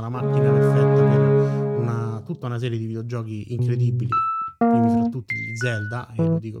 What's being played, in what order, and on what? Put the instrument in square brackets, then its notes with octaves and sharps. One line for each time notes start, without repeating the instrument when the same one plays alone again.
[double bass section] C#3 G#3
[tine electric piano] B2
E6
A#3
C7
F#6
E3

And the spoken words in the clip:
la macchina perfetta per una, tutta una serie di videogiochi incredibili, primi fra tutti gli Zelda, e lo dico